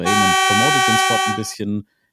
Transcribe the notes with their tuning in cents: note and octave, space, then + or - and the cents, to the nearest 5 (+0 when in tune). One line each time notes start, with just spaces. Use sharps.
F#4 +45 G5 +0